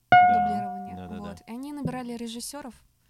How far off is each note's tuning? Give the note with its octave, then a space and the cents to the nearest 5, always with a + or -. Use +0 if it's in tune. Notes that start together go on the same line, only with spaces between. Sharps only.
F#5 -45